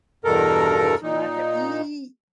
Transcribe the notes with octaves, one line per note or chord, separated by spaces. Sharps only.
E2 G2 B2 A4 A#4
A#2 D#4